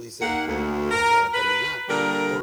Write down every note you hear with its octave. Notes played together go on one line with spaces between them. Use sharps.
D#2 D#3 A#3 F#5
D2
A#4
B4
A#2 D3 G3 A#4